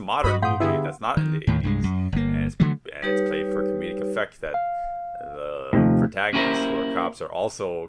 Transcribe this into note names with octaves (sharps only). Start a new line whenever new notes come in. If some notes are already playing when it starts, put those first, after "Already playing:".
G2 F#4 D#5 B5
A2 F5 F#5 C6 D#6 G6
D3 B3 E4 G4 G#4 E5
D#3
D#2 A2 D#3
C2 G2 G#3
F#2
G1 A#3
D3 E3 F#3 A3
G3 D#4 G4 B4 C#5
F5
D#2 A2 C3 F3 A3 D#4
A#3 C#4 E4 G4 A#4 C5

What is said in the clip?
modern movie that's not in the 80s, and it's and it's played for comedic effect that the protagonists who are cops are also